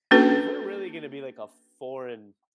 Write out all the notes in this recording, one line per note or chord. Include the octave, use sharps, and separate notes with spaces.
A#3 C#4 D4 F#4 A4 B4